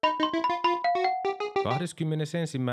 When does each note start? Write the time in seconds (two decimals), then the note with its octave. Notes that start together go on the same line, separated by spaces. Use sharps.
0.03 D#4 B5
0.19 D#4
0.23 C6
0.33 E4
0.44 B5
0.50 F4
0.64 F4 B5
0.84 F5
0.95 F#4
1.04 F#5
1.25 G4
1.40 G#4
1.56 G4
1.71 G4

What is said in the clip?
21.